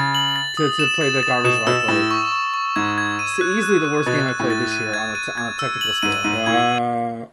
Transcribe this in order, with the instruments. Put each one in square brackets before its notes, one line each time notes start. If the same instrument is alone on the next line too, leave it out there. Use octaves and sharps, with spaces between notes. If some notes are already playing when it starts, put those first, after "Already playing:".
Already playing: [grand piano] C#3 [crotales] A6
[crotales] F#7
A6
D#6
E7
A6
A6
[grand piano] B2 [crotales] E7
[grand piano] B2 [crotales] E6
[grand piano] A2 [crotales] A6
[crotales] C#6
C#6
C#6
[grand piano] G#2 [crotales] G#6
[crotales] G#6
D#7
F#6
F#6
F#6
[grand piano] B2 [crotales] A6
[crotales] F#6
[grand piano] A2
[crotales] A6
D#7
G#6
D#7
G#6
E6
F#7
[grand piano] G#2 [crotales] D#7
[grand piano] G#2 [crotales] D#7
[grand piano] A2 [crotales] G#6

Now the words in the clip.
to to play the garbage that I played. It's easily the worst game I played this year on a t- on a technical scale. wow.